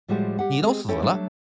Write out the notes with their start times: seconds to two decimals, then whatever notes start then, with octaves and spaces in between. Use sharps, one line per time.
0.08 A2 F3 G3 G#3 F#4 G4
0.39 G3 G4 F#5
0.62 G#3 C4 G#4
0.88 A3 C#4 E4 A4 C#5 G5
1.02 F#3 G3 A3 D4